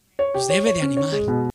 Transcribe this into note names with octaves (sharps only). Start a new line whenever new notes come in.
C#5
G4
C#5
C#5
C#4
C#5
G#3
B2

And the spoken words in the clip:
Nos debe de animar.